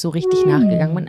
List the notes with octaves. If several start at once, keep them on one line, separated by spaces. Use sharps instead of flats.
F#4
D#5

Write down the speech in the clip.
so richtig nachgegangen bin.